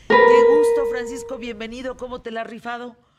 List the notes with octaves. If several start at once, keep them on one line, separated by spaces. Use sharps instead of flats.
A#4 B4